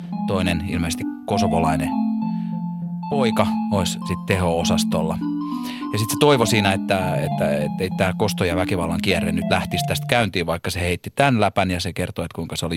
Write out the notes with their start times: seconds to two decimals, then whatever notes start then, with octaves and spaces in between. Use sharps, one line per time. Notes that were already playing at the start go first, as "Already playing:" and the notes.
Already playing: F3
0.12 G#3 G#5
0.43 D4
0.73 B3
1.02 D4
1.32 A3 F5
1.42 E5
1.51 F5
1.62 C4
1.87 A5
1.92 A3 G#5
2.22 F3 A5
2.52 F3
2.82 F3
3.03 A5
3.12 A3 G#5
3.32 A5
3.41 A3
3.46 A5
3.52 G#5
3.71 F3 A5
4.01 F3 C6
4.31 F3 B5
4.62 A3 G#5
4.91 F3 B5
5.21 D4 B5
5.41 C6
5.51 B3 B5
5.81 D4 C6
5.97 C6
6.11 D4 B5
6.26 A5
6.41 G#3 E5
6.52 A5
6.57 G#5
6.72 D4
7.01 D3 A5
7.27 F5
7.31 G#3 G#5
7.61 F3 G#5
7.91 F3 G#5
8.21 F3
8.51 D4
8.82 G#3
9.11 G#3 E5
9.42 F3 E5
9.71 D3 F5